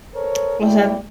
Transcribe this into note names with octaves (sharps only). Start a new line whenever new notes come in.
A4 A#4 C5 C#5
B1 A2 E4 D5 G5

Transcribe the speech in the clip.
o sea,